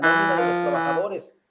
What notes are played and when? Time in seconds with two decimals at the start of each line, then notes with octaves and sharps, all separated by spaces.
0.03 E3
0.38 F3
0.75 E3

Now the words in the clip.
nómina de los trabajadores,